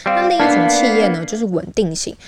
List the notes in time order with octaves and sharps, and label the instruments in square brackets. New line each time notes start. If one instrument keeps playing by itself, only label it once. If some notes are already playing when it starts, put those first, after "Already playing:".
[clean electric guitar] G3 C4 [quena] F5
[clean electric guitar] A#3 B3 [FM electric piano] D4 B6 C7